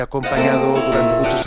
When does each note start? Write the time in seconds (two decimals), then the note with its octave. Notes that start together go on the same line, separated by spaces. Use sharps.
0.23 F4 C5 D#5 F#5
0.36 A3 A#3 C4
0.75 E4 C#5
0.92 A#2 G#4 E5
1.23 C#4 D4 G4 F#5